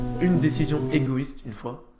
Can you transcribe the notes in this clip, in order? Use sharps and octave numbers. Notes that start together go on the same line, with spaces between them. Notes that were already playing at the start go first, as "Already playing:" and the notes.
Already playing: B2 B3
B3
B2
G3
C3